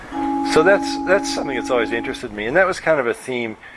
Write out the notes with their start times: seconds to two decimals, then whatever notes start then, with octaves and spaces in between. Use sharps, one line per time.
0.11 C#4 D4 E4 G#5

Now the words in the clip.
so that's that's something that's always interested me, and that was kind of a theme